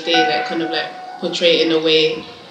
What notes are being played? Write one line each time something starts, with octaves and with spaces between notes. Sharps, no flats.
F#5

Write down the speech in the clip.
They like kind of like portray it in a way